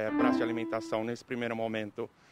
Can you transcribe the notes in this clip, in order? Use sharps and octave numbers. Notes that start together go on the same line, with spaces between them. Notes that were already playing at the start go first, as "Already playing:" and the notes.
D4
C4
E4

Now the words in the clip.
praça de alimentação nesse primeiro momento